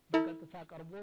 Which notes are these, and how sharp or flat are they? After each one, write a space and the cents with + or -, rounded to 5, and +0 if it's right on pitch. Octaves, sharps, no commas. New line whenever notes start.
E4 -30 A4 +45